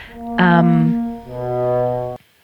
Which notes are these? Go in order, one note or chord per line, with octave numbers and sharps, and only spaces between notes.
A#3
B2